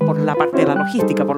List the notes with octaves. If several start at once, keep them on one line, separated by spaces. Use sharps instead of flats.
D#3 G#3 B4
F4 B4
C4 C#4 E4 F#4 C5 C#5
G3 G5 F#6
G3 D#4 G#4 A4 C5